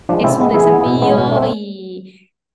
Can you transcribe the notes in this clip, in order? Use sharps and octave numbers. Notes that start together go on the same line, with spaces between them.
F3 G#3 D4
C3 C4 E4
G#3 B3
E3 E4 G#4
B3
B2
G#3 B3
B2
A3 C4